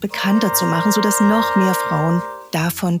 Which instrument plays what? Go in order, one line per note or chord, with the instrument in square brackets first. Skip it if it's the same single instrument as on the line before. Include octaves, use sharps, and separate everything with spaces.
[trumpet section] A#4 C5 D5 A#5